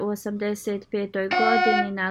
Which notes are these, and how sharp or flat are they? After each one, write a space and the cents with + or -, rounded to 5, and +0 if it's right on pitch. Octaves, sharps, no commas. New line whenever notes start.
F#4 -45 F#5 +0